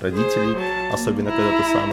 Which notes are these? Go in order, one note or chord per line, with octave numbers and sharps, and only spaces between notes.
G#4 C5
F#3 A5
A#3
E4 A#5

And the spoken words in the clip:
родителей, особенно когда ты сам